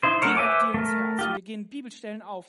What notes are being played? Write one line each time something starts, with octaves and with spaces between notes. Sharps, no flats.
D#4 E4 C5
F#3 A3 A#4 C#5
B4 C5 E5 G#5 D6
A3 A#4
D#4 F4 G4